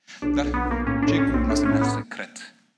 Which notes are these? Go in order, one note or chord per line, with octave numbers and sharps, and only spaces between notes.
B1 D4
B1
B3
B1
A#3
A2 C#4
D4
A2
C#4
B1
C4
A2 D4
C#4
A2
B3